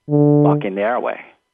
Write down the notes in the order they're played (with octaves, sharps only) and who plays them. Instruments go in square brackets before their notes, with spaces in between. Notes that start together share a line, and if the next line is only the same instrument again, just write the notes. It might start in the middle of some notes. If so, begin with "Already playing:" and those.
[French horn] D3